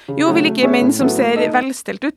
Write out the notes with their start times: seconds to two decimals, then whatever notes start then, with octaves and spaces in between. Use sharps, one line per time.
0.08 C#3
0.26 F#3 A3 C#4 F#4
0.45 A3
0.63 C#4 G#4 C#5 E5
0.81 A2
1.00 F#3 B3 E4 A4
1.18 A3
1.36 D#4 A4 D#5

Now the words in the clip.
Jo, vi liker menn som ser velstelt ut.